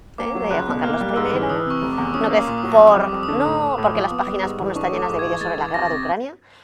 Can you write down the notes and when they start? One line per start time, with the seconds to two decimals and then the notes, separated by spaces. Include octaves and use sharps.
0.18 A#3 D6
0.35 F#3
0.51 C#2 F#6
0.68 B2
0.83 A#3 F6
1.00 G3
1.16 G#2 E6
1.33 E3
1.49 E3 D#6
1.66 C3 C#6
1.82 F1
1.93 D6
1.98 E2
2.14 C#4 D#6
2.31 A#3
2.36 D6
2.47 A#2
2.58 D#6
2.63 F#3
2.80 F2 D6
2.96 G3
3.01 D6
3.13 F2 D6
3.23 D#6
3.28 D3
3.45 A2
3.62 A3
3.78 A2
3.94 F3
4.10 B3
4.27 G3
4.43 G#2
4.59 E3
4.76 D4 C#6
4.92 A3
4.98 D6
5.09 G#2
5.19 G#6
5.25 E3
5.41 G#3 A6
5.57 E3
5.74 C2 A#6
5.90 C3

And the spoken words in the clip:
eh, de Juan Carlos I, uno que es por no porque las páginas por no están llenas de vídeos sobre la guerra de Ucrania,